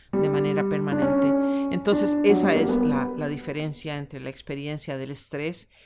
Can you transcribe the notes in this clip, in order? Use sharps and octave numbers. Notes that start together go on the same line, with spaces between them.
G3
D4
C#4
D4
F#3
G3
A#3
B3